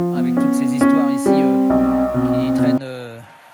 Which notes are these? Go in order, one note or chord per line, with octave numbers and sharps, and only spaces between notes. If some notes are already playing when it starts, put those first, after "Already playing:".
Already playing: F3
B3
C#4
C#4
G3 C4
B1
B2 C4
B2